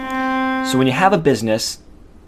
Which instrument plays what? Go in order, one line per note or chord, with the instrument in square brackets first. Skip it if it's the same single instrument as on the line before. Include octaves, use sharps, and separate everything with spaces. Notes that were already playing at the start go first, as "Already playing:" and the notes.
Already playing: [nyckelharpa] C4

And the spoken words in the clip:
So when you have a business